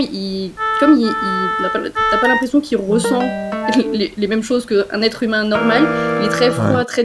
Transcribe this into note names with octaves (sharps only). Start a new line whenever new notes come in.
A4
A4
A4
A#5
F3
G3 A#4
G4 D#5
A3
A5
D4 A4
E3 A#3 A#4 D5